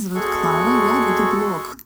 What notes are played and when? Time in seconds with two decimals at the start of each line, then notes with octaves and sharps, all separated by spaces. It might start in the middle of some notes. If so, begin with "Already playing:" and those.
0.15 E2 G#3 F#4 G#4 A4 C#6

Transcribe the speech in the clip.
зовут Клава. Я веду блог